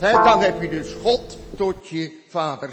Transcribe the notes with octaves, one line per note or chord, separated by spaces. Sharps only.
E3 A3 F4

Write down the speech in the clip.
He, dan heb je dus God tot je vader.